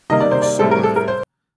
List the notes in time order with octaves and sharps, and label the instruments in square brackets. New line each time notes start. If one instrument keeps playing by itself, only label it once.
[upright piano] C3 D#3 G3 A#3 D#5
D5
C5
D5
A2 G3 C4 A4
A#4
A4
A#4
C5